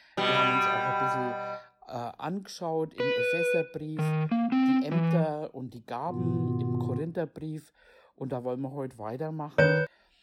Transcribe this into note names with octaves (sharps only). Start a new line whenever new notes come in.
B2 G3
B4
D#3
A#3
C4
E3
G#2 B2 D#3 B3 F4
D#3 B4 C#5 G6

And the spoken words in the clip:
Wir haben uns auch ein bisschen äh, angeschaut im Epheserbrief, die Ämter und die Gaben im Korintherbrief und da wollen wir heute weitermachen.